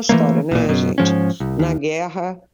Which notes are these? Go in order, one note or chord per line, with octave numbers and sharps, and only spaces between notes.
E3 F#3 A3 A#3
B1 A#2
F#2 B2
G#2 F3 C#4
C2
D#2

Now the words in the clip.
história, né, gente? Na guerra,